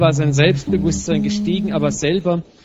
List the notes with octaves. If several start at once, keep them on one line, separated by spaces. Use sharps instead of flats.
C#3
D1 G3 D4
G#3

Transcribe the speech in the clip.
war sein Selbstbewusstsein gestiegen, aber selber